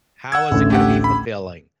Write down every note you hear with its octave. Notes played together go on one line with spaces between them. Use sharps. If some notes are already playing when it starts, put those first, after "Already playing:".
F#5 E6 G#6
A1 D2
A3 G4 F#5
B5